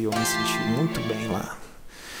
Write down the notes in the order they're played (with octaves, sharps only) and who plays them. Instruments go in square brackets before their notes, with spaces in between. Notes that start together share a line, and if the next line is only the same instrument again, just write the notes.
[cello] E3 A3 [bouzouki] F4 G4 [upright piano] F5 [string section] A5 C6 B6
[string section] C#5 D5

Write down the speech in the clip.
e eu me senti muito bem lá.